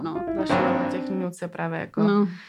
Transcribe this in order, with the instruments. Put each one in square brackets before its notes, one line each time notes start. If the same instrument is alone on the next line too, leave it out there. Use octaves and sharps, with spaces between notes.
[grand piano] F4
E4
D#4
[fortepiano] G#1 G2 D#3 F#3 A#3 [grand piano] C4 D4